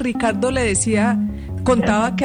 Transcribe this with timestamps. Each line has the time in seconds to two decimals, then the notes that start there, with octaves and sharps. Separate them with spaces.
0.15 C4
0.30 G2
0.49 E1
0.75 G#2
0.93 G#3
1.29 C#2
1.49 F#2
1.69 F#3
1.88 A3
2.02 F#3